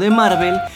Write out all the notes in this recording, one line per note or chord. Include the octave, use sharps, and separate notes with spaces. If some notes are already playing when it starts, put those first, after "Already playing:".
F5
F#5
F5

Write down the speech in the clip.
de Marvel